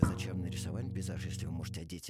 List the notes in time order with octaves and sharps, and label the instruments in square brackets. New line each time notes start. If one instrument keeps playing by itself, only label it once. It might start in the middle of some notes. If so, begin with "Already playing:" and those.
[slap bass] F#2 A#2 A#3